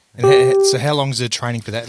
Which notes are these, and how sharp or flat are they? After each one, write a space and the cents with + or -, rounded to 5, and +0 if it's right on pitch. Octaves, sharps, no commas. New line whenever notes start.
G4 -5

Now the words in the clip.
And ha- so, how long is the training for that?